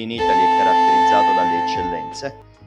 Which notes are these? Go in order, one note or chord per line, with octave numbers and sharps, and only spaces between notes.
C4 A4